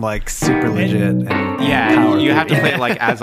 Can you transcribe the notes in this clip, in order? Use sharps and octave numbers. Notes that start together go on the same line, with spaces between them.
D#3 G3 A#3 B3
B1
C4 D4 A4 A#4 C#5
A3 A#3 C4
D#4 E4 F#4 C#5 D5 E5
A2 C#3 C#5 D#5